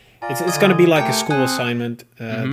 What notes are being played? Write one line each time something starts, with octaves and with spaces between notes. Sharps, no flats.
F4 D5 G#5 A#5
D3 D#5 G#6 D#7
A3 G4 A#4 G5 A5 C#7
C4 G#4 D#6 F#6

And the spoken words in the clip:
it's it's gonna be like a school assignment uh, Mm-hmm.